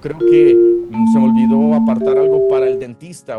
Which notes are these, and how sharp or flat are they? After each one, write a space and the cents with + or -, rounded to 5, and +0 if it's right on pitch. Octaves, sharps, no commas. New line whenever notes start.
F4 +0 A#4 -15
A3 +45 A5 +15
G4 +0 E5 +0